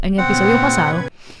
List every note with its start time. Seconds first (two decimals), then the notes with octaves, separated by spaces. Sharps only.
0.18 A#2 C#3 B3 C4 F#5
0.69 B4 G#6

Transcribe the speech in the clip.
En el episodio pasado